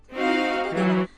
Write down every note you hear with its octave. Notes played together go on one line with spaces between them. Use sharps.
C4 D#4 F#4 F5
E3 F#3